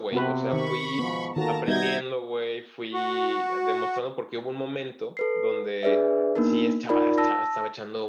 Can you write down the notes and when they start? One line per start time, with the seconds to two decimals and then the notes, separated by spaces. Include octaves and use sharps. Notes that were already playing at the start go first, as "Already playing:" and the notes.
0.13 C3 B3 F#4 B4
0.53 D#3 B5 C#6
0.99 G#2 B2 F3 B3
1.36 D#3 A#3 F4 F#4 A4 A5 A#5 A#6
1.68 G3 B3 D#4 F#4 E5 G6 G#6 A#6
2.93 F#4
5.17 A4 B4 C7
5.83 D4 G#4 B4 D5 E5
6.35 A#3 B3 D4 D#4 A#4
6.89 D#4 F4 A#4 D5 B5
7.18 A5 E6 A#6